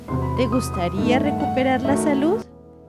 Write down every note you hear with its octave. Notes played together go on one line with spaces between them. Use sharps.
E2 C3 F#3 C6
B5
C6
D#6
D#6
G2 D#3 A3 D#4
E5
F#5
F#5
F#2 D#3 F#3 A3 D#4 E5